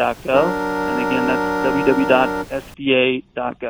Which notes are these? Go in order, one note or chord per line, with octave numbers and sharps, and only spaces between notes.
F#3 D4 A#4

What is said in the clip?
And again, that's www.sba.gov.